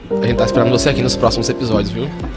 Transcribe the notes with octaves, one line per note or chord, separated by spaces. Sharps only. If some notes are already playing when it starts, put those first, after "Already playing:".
G3 A#4
C5
C#4 F4 E5
C#5
G3
C#4 F4
F3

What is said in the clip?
a gente tá esperando você aqui nos próximos episódios, viu?